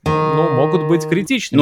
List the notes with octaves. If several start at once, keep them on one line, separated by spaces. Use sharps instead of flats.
D#3